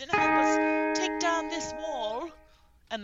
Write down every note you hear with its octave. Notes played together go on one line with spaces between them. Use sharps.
D#4 G#4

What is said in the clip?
and help us take down this wall and